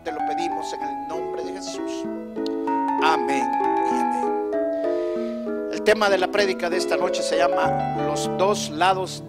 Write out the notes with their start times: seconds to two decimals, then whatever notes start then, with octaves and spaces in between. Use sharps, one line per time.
0.08 F#5
0.19 D4 G5
0.40 G#5
0.50 G4 A5
0.60 G#5
0.81 C#4 G#5
1.12 F#4 A4
1.44 C#4
1.74 E4 G4
2.04 A3
2.36 C#4 E4 A4
2.67 C#4 A#5
2.88 A5
2.98 F4 G#4
3.09 G#5
3.30 C#4 G#5
3.42 A5
3.53 G#5
3.60 E4 G4 A5
3.77 G#5
3.88 B3 A5
4.00 G#5
4.23 D#4 G#4
4.53 D4 E5
4.84 F4 A4 D#5
5.16 A#3
5.46 D#4 G#4
5.77 A3
6.08 C4 E4 G4
6.39 A#3 B4
6.70 C#4 F4 G#4
6.93 C#5
7.01 A3 C5
7.32 D4 F4 G#4 C#5
7.52 F#5
7.63 B3 G5
7.95 E4 A4
8.25 A3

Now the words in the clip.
Te lo pedimos en el nombre de Jesús. Amén y amén. El tema de la prédica de esta noche se llama Los dos lados